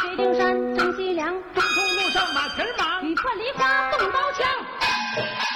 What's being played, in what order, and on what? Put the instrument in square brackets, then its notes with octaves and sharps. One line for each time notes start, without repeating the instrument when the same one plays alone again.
[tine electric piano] B3
[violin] D#6 G#6
G6
[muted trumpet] C4
F#4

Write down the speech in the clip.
薛丁山张西凉，中途路上马蹄儿忙，雨破梨花动刀枪，